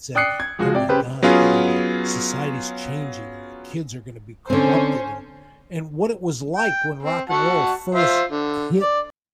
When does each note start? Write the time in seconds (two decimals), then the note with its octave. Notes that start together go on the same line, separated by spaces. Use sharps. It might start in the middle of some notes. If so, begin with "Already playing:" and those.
0.15 D5 G5 D#6 F#6 C7 C#7
0.40 G#6
0.59 F3 G#3 F4 F#4
0.73 C3 D5 G5
0.89 C#3 G4 B4 C5
1.23 F#3 B3 C#4 F4 G#4
4.50 D3 C4 C#4 C5
6.56 G5
7.02 C4
7.30 F#4 F#5 A5
7.95 F4 C5 E5
8.29 D3
8.81 D5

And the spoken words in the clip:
said oh my god you know the society's changing and the kids are going to be corrupted and and what it was like when rock and roll first hit